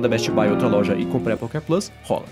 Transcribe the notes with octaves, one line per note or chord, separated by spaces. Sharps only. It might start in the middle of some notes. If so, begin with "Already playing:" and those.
Already playing: A#2
G#3
D#3 F3 C4
G3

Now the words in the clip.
da Best Buy outra loja e comprar Apple Care Plus, rola.